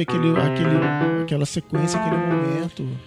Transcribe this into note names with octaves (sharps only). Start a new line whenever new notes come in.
B2
C3
C3
E3
D3
E3
F3
A3
F3
E3